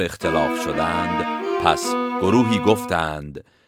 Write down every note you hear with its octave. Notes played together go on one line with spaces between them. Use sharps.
B3 E4
A#3 D#4
F4 G4
B3
B3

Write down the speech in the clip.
اختلاف شدند پس گروهی گفتند